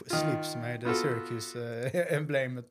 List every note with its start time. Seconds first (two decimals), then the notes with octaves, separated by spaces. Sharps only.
0.10 D#3 F4
0.85 B3 F4 F#4 A4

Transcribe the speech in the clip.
slips med Syracuse-emblemet